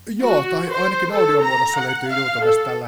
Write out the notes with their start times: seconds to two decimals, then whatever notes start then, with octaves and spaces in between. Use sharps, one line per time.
0.23 F#4
0.71 C5
1.11 A4
1.44 A#5
1.78 F#5
2.09 F5
2.44 A4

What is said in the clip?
Joo, tai ainakin audiomuodossa löytyy YouTubesta tällä